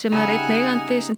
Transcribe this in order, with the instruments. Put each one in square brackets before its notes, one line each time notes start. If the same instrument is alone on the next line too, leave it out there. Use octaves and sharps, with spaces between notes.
[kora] C#3 G3 [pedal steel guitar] D#4 E5 [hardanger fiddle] F#5 G#5